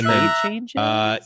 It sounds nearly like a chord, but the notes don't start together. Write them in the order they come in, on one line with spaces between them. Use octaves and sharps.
F#6 E5 A#5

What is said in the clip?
And then changes? Uh,